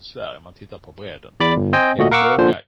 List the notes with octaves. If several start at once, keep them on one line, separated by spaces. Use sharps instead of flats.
E2 D5 B5 D6
G1
C4 C5 D#5 G5 G#5
D2 A#2 A3 F#4 D#5
A#4 F5 F#5 C#6 D6 E6
A#2 D3 F3 C5